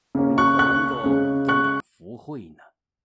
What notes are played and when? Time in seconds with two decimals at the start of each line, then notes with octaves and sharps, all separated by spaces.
0.15 C#3 A#3 C#4
0.38 C#6 F#6
0.59 C#6 F#6
1.04 C#3 G#3 C#4
1.49 C#6 F#6